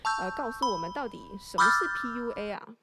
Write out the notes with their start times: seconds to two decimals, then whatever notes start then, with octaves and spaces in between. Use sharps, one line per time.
0.05 A5 C#6 E6 G6
0.62 B5
1.58 B5 D6 E6 F6 G6 A6